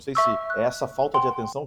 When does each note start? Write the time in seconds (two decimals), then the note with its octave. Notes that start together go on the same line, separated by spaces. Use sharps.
0.15 E5 C#6 E6
0.50 F#6
1.14 F#5 G5 C6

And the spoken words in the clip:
sei se é essa falta de atenção